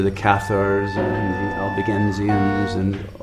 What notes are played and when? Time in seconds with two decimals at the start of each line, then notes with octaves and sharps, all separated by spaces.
0.23 A5
0.96 A#1 F#3 B3
2.29 A#3 F#4 F#5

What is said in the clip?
the Cathars and the Albigensians and